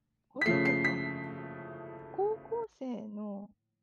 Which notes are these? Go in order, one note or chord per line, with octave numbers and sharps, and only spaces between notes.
B6
C#3 F3 A3 C7
C7
B6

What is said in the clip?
5時とか、高校生の